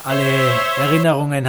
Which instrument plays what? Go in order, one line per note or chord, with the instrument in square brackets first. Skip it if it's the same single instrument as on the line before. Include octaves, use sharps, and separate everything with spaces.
[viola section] C5 C#5 E5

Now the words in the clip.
alle Erinnerungen